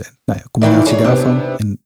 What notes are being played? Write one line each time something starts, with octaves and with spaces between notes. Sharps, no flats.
A#2 D#3 E3 E4 D5
G#4 C#5
C3 B3 D4